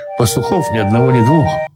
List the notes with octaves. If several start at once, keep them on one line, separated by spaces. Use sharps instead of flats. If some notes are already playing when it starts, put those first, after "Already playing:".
Already playing: D5
G5
A#4
A#5
D5
G5
A#4
A#5
D#5
G5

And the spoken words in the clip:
пастухов, ни одного, ни двух.